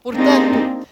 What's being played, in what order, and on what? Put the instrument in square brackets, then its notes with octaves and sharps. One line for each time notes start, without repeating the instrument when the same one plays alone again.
[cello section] A#3 C4 D4 D#4 G4 G#4